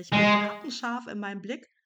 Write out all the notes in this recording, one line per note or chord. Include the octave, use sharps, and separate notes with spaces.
G#3